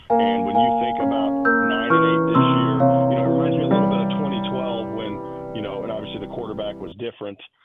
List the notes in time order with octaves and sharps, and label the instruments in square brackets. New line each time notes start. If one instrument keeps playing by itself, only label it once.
[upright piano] A#3 [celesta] F5 G#5
[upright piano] A#3 [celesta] F5 G#5
[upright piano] C#4
[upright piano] A#3 [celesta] E6 G6
[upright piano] E3 [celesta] C#6 F6
[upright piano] C3 [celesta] C6 E6
[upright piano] C3 [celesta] C#5 F5
[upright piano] E3
G3